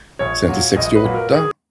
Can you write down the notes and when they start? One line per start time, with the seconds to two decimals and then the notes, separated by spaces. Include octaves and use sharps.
0.19 A#1 C#5
0.48 A#2 F#3
0.76 A#1 D#5
0.96 B4
1.04 A#2 F#3
1.14 A#4
1.33 G#4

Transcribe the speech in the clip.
sen till 68